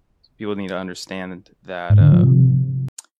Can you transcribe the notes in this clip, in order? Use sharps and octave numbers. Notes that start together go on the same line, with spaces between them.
G#2
D3
F3
C3